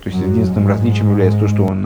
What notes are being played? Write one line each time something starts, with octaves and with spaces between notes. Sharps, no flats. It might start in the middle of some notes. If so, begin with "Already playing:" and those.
F#2 F#3
G#2 G#3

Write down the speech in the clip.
то есть единственным различием является то, что он,